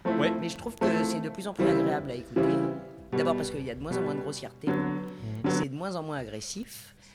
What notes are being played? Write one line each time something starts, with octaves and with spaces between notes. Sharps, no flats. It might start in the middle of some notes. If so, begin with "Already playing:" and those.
F3 A3 C4 E4
F3 A3 C4 E4
C#3 E3 G3 C4 E4
C#3 E3 G3 C4 E4
B2 G3 B3
B2 G3 B3
D3 F#3 B3
D3 F#3 B3